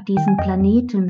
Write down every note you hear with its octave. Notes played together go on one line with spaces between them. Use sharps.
D#3 G5
G#5
F2 D#5 G5
F2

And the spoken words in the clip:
diesen Planeten